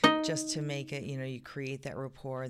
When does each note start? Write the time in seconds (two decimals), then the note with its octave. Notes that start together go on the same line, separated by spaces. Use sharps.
0.04 D#4 D#5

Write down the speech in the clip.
just to make it, you know, you create that rapport.